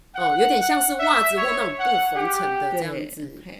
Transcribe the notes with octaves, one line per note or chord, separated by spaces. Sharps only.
F#5
F#5
E5
C#5
F#5
G4